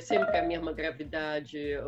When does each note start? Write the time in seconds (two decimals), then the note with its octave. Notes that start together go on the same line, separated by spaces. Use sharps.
0.10 F5
0.16 E5
0.22 F6
0.28 D#5
0.34 F5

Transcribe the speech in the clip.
sempre a mesma gravidade,